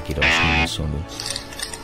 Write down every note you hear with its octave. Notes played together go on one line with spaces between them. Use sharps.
E2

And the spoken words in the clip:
की रोशनी में सोनू